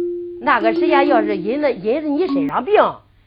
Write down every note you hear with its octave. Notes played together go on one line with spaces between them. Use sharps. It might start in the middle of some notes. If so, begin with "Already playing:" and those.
Already playing: F4
E4
F4
F4
D#4
C#4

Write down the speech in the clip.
那个时间要是引着引着你身上病，